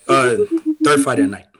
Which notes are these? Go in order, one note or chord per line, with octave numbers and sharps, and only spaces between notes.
F4
F#4
G#4
E4
D#4
D#4
C#4
C#4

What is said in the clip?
Uh third fight at night.